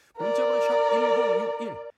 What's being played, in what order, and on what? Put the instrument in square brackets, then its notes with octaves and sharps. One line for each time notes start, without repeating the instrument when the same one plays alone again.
[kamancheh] A#4 D5